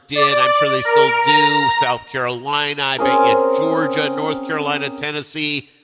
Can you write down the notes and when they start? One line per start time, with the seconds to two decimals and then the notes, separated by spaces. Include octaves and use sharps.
0.15 D5
0.85 A#4
1.26 A#5
2.98 C4 C#4 G#4 A#4